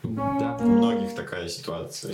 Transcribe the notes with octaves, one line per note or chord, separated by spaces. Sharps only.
C#4
A#3